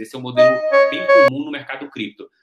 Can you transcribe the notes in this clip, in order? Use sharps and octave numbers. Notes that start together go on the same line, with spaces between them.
D#5
C#5
C#5